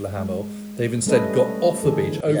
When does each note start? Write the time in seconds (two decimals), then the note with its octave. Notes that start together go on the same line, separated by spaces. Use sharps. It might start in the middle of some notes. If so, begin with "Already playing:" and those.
0.18 G#3
1.06 G3 A3 C#4 A4 B4 D#5
1.83 D3 E3 G#4 A4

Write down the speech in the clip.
Le Hamel, they've instead got off the beach over